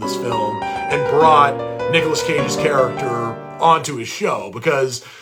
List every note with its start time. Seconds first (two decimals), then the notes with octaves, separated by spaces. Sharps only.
0.02 B2 G3 C#4 B5
0.32 A#5
0.62 G5
0.76 G5
0.91 B4
1.06 A#4
1.20 A#2 A#3 C#4 B4
1.59 D5
1.79 B4
1.99 A#4
2.18 B4
2.38 D3 G3 A#3 C#5
2.58 D5
2.78 E5
2.97 G5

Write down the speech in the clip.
this film and brought Nicolas Cage's character onto his show because